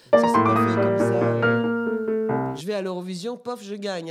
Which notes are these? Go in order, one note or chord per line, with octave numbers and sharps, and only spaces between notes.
A#3 D5
A#5
A2 C6
D6
A#3 D#6
G3
A#2
A#2
A#3 F6
A#3
A3
A3
C2